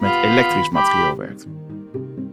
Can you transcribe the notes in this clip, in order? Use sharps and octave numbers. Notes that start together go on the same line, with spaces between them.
B3 F4 B5
G4 B5